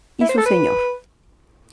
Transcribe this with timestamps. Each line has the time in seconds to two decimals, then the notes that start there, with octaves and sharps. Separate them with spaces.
0.21 E4
0.29 C5
0.38 A4
0.46 B4